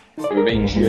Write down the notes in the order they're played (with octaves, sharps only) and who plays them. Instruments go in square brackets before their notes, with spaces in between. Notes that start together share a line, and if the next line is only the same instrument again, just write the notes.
[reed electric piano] D#4
D5
G#4
A#4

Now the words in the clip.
Eu vendi uhum.